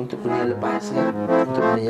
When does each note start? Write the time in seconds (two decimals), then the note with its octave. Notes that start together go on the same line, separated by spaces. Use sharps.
0.12 G#2
0.28 G#3 B3 E4 G#4
0.44 G#2
0.60 G#3 B3 E4 G#4
0.77 G#2
0.93 F3 A3 C4 E4
1.09 G#2
1.26 F3 A3 C4 E4
1.43 C3
1.58 F3 A3 C4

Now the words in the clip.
untuk benda yang lepas kan Untuk benda